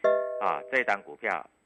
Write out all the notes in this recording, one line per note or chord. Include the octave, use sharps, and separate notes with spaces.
G4 B4 D#5 E5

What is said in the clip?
啊，这档股票